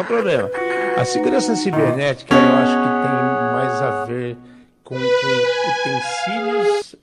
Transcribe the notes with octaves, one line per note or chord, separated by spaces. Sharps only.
B4
F4 F#4
D#4
A#2 D#3 E4 D#5
B2 C#4 G#4 C#5 F#5
B4
G#5
F5
G#4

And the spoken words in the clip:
o problema. A segurança cibernética, eu acho que tem mais a ver com, com utensílios